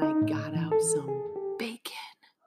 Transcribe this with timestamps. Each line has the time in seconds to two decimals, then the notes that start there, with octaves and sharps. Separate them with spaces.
0.02 D#4
0.21 A2
0.55 E3
0.72 A4
1.08 G#4
1.36 G4